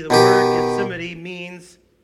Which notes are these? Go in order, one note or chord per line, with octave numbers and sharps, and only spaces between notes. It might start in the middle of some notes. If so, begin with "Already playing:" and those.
B2 D#3 G4